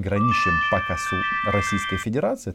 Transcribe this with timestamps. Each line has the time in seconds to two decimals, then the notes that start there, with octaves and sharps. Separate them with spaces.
0.16 D6
0.31 A6 E7 G7
0.46 A6
0.61 D7 G7
0.77 G6
0.92 D7 G7
1.06 G6
1.21 B6 E7 G7
1.37 A6
1.52 C7 E7
1.67 G6
1.82 D7 G7